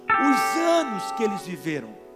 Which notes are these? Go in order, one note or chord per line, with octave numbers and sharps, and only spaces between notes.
G4 A4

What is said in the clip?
os anos que eles viveram,